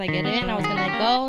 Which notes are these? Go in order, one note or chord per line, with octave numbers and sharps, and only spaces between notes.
D#3
B3
F#3
D#3
G#4
C#4 F#4
G4
A#3